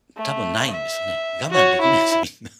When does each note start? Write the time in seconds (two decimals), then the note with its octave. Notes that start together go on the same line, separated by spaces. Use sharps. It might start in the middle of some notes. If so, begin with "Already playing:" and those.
0.17 A3
0.70 E5
1.50 F#4 C#5
1.81 E4